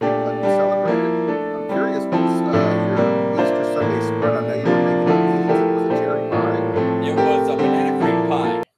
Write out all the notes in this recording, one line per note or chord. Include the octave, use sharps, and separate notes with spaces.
A#2 A3 D4 G4 D5
G3 D4 G4
F3 A#3 E4
A3 D4 A4
G3 C4 E4
F3 C4 E4 A4
A2 F3 A3 D4
C3 G3 A#3
A#3 D4 F4 C5 E5
A2 E3 A#3
A#2 A3 D4
C3 F3 A#3 D4 F4
D3 F3 A3 E4 A4
F3 A3 E4 G4 A#4
A#2 A3 D4 G4 C5
A2 E3 G3 A#3 F4
A2 F3 A3 C4
A3 C4 G4 A#4
D3 G3 C4 G4
A#2 F3 A#3 E4 A4
A#3 F4 A4